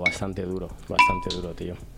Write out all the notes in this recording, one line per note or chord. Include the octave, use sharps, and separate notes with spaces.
C#7
B5 D7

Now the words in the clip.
bastante duro, bastante duro, tío.